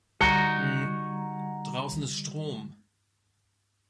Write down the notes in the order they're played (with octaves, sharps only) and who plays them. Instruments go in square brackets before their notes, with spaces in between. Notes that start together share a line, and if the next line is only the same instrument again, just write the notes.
[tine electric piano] D3 G3 G#6 [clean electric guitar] D#4 F#4 [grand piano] A#5 C#7 G7